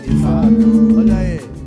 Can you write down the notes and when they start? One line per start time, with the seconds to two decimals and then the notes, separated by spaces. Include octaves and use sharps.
0.08 A1 D2
0.42 A3 A#3
1.07 G#1